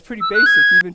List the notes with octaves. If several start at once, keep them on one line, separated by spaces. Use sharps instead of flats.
E6
F#6
G#6